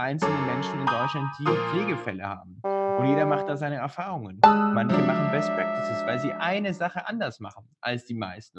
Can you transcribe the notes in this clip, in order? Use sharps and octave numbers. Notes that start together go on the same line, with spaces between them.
F#2 A4 C#5 D6
G#5 A#5 B5 D6 D#6 G6
A#2 F3 A#3 F4 C6 D#6
G3
G3 G#3 A5 D#6 E6 F#6
F3 F#3 D4 E5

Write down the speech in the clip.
einzelne Menschen in Deutschland, die Pflegefälle haben. Und jeder macht da seine Erfahrungen. Manche machen Best Practices, weil sie eine Sache anders machen als die meisten.